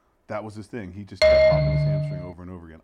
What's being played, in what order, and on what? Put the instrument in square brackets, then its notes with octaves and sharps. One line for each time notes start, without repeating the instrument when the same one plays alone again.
[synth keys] C#2 [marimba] D#5
[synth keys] D3